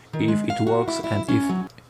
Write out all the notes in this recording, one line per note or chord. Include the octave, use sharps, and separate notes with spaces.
D#3
G#3
F5
F#4
E4
E4
C#4
F#3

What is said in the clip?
if it works and if